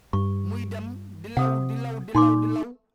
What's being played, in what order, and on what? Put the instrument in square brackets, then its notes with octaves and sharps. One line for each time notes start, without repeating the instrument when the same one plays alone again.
[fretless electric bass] G2 [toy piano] C#6
[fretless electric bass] C3 [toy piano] F#5 D#6
[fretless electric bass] A#2 [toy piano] D#4 C6 D6